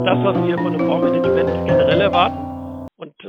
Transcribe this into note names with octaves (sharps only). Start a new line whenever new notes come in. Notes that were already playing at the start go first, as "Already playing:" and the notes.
Already playing: B2 E4
B2
F3 E4
F3 D4
C4 E4
C4 F4
F2 G4
F2 B4
G1 C5
G1 D5
G5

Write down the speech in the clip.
ist auch das, was wir von einem Fondsmanagement generell erwarten. Und